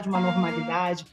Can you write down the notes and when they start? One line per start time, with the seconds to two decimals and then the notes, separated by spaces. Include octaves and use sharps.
0.15 A#3 F5 A#5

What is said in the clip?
de uma normalidade.